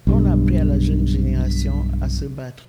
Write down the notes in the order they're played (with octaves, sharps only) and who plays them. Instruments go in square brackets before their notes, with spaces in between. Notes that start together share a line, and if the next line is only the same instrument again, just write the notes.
[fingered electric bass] B1 G2